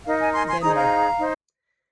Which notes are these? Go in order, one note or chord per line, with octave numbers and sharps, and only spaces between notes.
D#4 A#4 F5
D#5 G#5
G#5 C6
G#5 C6
D#4 G#4 C5 A#5 D#6
F5 A#5
D#4 C5